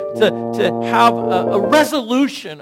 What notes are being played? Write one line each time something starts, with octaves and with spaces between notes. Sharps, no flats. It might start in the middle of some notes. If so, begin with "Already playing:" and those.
Already playing: G4 A4 D5
A#2
A4
A#4
C5
C5